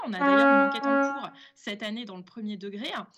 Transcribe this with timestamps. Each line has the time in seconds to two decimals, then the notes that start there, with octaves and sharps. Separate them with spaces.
0.21 C#4
0.82 C#4